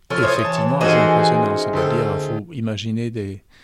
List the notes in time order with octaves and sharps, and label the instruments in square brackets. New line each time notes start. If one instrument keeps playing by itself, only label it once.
[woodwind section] C#3 [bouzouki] F3 [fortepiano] A4 C#5 F6
[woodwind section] E4 D#6 [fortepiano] C5 [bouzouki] C#5
[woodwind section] C3 E3 [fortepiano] A5
[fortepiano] D#3 F#4 A4 [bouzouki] D#4 G#4 C5
[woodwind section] C3 C#4
[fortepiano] D2 C4 A4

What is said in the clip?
effectivement assez impressionnant. C'est-à-dire, il faut imaginer des,